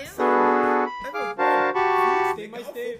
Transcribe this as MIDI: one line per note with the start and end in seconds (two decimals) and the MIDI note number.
0.19 0.84 59
0.19 0.84 62
0.19 0.84 66
0.19 0.84 68
0.19 0.84 69
0.19 0.84 71
0.86 1.12 83
1.14 1.31 68
1.14 1.31 77
1.14 1.31 86
1.14 1.31 89
1.38 1.70 62
1.38 1.70 66
1.38 1.70 70
1.38 1.70 72
1.38 1.70 77
1.38 1.70 81
1.75 2.31 66
1.75 2.31 67
1.75 2.31 81
1.75 2.31 83
1.75 2.31 85